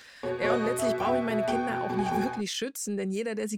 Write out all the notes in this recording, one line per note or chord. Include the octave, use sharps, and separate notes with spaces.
B2 C#5
B2 C#5
D#5
B2
E5
B2
G5
B2 E5
B2
B2 G5
B2
B2
G#5
G5
B2 G#5
G#5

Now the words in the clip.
Ja, und letztlich brauche ich meine Kinder auch nicht wirklich schützen, denn jeder, der sie